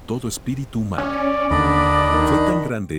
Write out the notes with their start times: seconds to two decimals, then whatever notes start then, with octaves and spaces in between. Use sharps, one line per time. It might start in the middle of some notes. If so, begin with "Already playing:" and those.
0.98 C#4 D5
1.51 D#2 D3 D4 D#5 B5
2.13 D#3